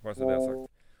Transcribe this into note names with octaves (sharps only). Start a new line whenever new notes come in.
C3